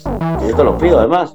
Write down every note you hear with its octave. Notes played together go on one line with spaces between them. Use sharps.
G1
E3
C2
E2
A#1
C#2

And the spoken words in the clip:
Que yo te los pido además